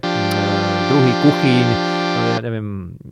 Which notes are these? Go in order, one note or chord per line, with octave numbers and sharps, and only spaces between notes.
F3 D4 G4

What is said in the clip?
e, druhy kuchyň, ja neviem,